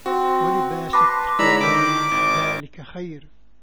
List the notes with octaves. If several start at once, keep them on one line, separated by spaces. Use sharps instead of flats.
C4 F#4
B4 A5 B5 C6 D6 A#6
G#3 D#4 E4 C#5 D5 A#5 B5 E6
D3 D#3 D6
G#1